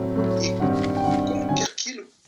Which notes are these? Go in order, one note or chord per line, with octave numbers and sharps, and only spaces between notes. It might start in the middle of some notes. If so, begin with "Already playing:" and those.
Already playing: A2 F#3 A3 C4
A2 F#3 A3 C4
G2 D#3 G3 C4 F#5
G5
G2 D#3 G3 C4 F#5
C3 D#3 F#3 G#5